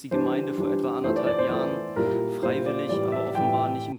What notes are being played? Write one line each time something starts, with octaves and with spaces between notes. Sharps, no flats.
E3 G3 D4 C5
E3 G3 D4
E3 A3 E4 C5
D5
D5
C5
E3 A3 E4
A#2 G3 A#3 E4 A#4
A#2 G3 A#3 E4 C5
D5
A2 E3 G3 D5
E5
A2 E3 G3 G5